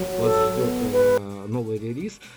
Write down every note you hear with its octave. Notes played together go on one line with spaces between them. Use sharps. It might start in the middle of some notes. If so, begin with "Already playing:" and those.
Already playing: F#3
A4
B3
B4